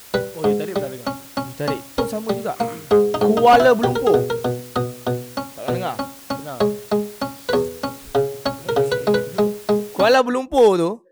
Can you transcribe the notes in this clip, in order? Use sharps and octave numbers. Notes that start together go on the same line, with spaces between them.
G3 B4
G#2
G3
C#4
C#4
C#4
C#4 A#4
G3
A#3
G#2 G#4
D#4
G#2
D#4
C#4
E4
B2 G4
A#4
G#4
B2
A#4
B2
B2 D#5
B2
C#4
B2
C#4
C#4
G#3 C#5
G#3
C#4
B4
E2 C#5
C#4
C#3
C#4 C#5
A#4
C#3
B4
G#3
B4
G#3
G#3
C#4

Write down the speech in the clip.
Oh, ya tadi pernah dengar. You tarik. Pun sama juga. Kuala Lumpur. Tak pernah dengar? Pernah. Kuala Lumpur tu,